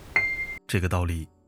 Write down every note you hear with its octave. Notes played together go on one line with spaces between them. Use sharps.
C7